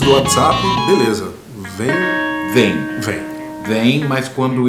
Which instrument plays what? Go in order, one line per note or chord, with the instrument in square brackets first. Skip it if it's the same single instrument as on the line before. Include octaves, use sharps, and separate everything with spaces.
[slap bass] G1 E2 F3 [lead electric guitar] G#3 B3
[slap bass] F2 D#3 F#3 [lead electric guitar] G#4 [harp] C#6
[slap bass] A#1 [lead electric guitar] C4
[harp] B5
[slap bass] A3 [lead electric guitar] G#5
[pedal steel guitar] D#4 C#5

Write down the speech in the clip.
do WhatsApp, beleza. Vem, Vem, vem. Vem, mas quando